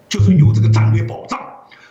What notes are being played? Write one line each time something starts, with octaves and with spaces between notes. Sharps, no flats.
G#2
F#3
D3
A2